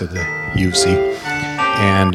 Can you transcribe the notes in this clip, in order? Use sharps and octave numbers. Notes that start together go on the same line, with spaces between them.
D#2 A4 A#4 D#5 B6
A2 G4 F5
D3 F#5 A5
A#3 C4 C#4 G4 A5 D6 F7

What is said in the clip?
at the UC. And